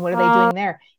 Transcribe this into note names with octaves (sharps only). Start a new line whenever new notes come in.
A#3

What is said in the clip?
What are they doing there?